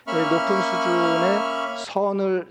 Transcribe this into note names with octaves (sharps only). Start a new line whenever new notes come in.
A#3 C#4 E5 B5 C#6 F6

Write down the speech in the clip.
높은 수준의 선을